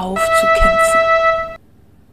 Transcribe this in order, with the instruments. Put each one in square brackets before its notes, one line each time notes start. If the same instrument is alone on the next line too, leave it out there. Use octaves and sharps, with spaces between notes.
[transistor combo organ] E5